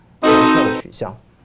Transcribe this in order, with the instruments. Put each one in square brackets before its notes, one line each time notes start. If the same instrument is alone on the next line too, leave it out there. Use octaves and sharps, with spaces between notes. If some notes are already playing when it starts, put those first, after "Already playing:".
[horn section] C4 D#4 [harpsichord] F#4 A4 B4